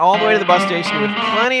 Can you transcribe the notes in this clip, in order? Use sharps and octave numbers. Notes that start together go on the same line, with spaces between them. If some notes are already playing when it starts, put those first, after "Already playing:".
F3
G3
G#3
A#3
A3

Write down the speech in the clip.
all the way to the bus station with plenty